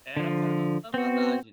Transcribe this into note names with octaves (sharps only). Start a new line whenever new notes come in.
D3 F3
B3 C4 F#4